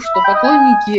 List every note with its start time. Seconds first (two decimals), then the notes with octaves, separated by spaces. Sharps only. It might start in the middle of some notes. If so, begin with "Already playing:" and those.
0.05 E5
0.15 B5
0.25 G5
0.34 D#5
0.44 G#5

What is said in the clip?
что поклонники